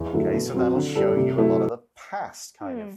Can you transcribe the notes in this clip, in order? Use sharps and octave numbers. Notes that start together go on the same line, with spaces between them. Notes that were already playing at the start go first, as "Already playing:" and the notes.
Already playing: E2
D3 F#3 A3 E4
B2
F#3 C4 F#4
D3
G3 D4 A4
C3
F#3 A3 E4